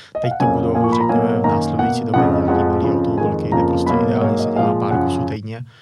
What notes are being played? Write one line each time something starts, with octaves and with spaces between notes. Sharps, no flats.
D#5
F5
F#5
F2 C#3 F#3 A#3 G#5
A#2 F3 A#3 G#5
C#6
B5
A#5
B2 F#3 A#3 G#5
F#2 D#3 A#3 A#5
B2 A#3 F#5
F2 C#3 F3 F#5
D#5
F2 F3 G#3 F#5
F2 C#3 F3
F2 D#3 G#3 G#5
F2 C#3 F3 A#3 A#5
B2 F#3 A#3 B5
G#2 F#3 A#3 C#5
D#5
A#2 F3 G#3 F5
F#2 C#3 F3 F#5